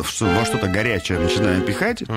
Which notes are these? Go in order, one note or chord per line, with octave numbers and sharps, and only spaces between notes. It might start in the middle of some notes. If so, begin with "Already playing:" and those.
A3 A4 F5 G5
E5
B3 F#4 G#4 C5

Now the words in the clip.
во что-то горячее начинаем пихать, угу.